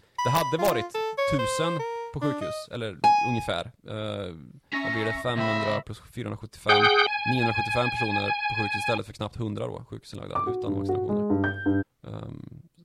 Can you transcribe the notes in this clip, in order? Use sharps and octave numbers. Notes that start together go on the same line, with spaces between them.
B5
F4
A4
C#5
C5
A#4
D4
D#5
G#5
C#4 E5 A#5 C#6 A#6
C#2 C#3 C4 E5 B5
G#4 F#5 G5 G6
G#5
D6
F#4
G2
F#4
G#3
G2
G6
G2